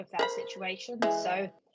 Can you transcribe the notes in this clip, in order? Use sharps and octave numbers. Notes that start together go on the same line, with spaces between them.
A#4 C5 B5
E3 G#3